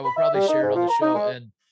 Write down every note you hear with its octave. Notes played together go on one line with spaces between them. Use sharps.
B5
E5
G3
D#4
G#2
F3
A#5
D#4
G#3